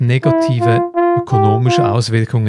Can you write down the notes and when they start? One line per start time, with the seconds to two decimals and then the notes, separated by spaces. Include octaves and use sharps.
0.24 E4
0.60 F4
0.95 F4
1.32 G4
1.67 F4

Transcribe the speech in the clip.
negative ökonomische Auswirkungen